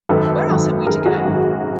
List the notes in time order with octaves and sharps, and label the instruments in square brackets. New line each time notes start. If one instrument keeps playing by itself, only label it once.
[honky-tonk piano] G#1 F#2 D#3 A4 B4
G#1 F#2 D#3
G#1 F#2 D#3 G#4 A#4
F#4 G#4
G#1 F#2 D#3